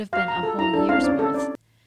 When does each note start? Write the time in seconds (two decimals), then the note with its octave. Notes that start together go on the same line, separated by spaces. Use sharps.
0.12 F#4 F5
0.28 A#5
0.36 F4
0.43 A4
0.58 E4 A#5
0.73 D4 A4
0.88 C#4 F5
0.97 C4
1.04 C#4 D5
1.19 A4
1.34 D5